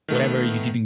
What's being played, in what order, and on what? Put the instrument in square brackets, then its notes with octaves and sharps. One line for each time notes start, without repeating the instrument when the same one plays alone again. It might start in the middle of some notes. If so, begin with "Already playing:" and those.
[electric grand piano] D#3 A3 B3